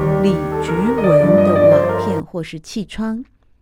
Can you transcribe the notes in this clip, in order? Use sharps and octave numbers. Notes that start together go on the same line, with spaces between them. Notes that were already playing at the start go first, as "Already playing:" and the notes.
Already playing: D#2 D#3 G3 G4
A4
A#4
A#4
D#5
D5
G2 F3 D5
D#5
D5
C5
A#4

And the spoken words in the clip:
李菊纹的瓦片或是气窗，